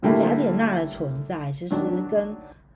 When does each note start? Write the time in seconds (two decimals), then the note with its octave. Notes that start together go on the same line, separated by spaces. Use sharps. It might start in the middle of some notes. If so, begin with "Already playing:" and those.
0.02 A2 D3 G3 A3 A#3 E4
1.70 D#3 F#3 D4